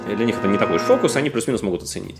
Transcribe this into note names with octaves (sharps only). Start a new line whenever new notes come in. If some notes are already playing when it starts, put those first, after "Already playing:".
Already playing: A#2 G#3 B3
D#5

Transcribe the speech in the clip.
И для них это не такой уж фокус, они плюс-минус могут оценить.